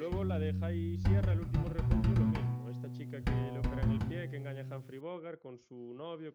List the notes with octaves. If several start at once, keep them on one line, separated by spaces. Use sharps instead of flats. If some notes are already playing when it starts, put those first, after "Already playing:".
F#2
G2
G2
B2
D3
D3
B2
A2
A2
A2
B2
B2
B2
A2
C3